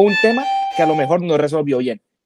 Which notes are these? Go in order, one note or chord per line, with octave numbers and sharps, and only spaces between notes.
A5
G5
G5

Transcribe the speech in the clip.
un tema que a lo mejor no resolvió bien.